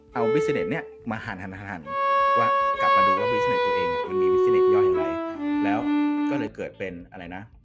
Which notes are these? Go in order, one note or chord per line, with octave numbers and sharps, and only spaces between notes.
A4
C#5
C#5
B4
F#4
E4
D4
D4